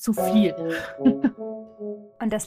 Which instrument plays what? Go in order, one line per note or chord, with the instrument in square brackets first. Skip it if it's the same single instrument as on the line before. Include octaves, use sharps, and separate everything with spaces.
[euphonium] F#3 [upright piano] C#5 E5
[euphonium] E3
C#3
A3
G#3